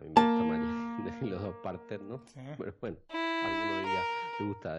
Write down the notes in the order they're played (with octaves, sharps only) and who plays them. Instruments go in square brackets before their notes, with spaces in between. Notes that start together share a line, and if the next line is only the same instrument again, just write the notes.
[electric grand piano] A#3 [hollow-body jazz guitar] A5
[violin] E4
A#4